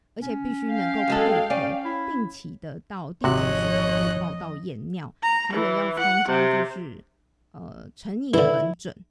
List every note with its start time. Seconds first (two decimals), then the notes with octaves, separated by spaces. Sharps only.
0.22 C#4
0.72 F5 G5
1.08 F#2 G#3 A4
1.50 C#4 D5
1.85 E4
3.24 G#1 F2 C3 F#4 C#5 D#5 F#6
5.22 A#5
5.53 E3
5.99 F#5
6.28 C3
8.34 D3 E3 E4